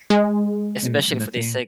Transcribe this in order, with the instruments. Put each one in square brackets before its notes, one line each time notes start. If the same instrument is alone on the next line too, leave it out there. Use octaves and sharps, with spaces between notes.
[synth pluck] G#3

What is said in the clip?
Especially the for this theme.